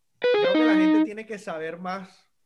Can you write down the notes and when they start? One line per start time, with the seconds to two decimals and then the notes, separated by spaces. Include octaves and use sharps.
0.24 B4
0.34 G#4
0.44 C5
0.55 D#4